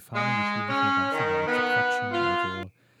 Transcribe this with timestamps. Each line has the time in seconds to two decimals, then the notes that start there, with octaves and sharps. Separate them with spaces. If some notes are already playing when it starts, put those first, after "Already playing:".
0.13 G#3
0.68 C#4
1.12 D#3
1.46 B3
2.11 F4